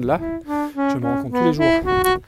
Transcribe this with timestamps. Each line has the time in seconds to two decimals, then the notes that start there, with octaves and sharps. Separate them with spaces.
0.17 E4
0.45 D4
0.74 C#4
1.01 C#4
1.30 B3
1.57 E4
1.86 F#4
2.04 F#4